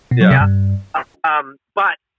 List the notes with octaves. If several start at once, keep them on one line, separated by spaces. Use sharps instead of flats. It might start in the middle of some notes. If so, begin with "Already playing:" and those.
B2
F#3
C3
G2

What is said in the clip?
Yeah. Uh, Um, but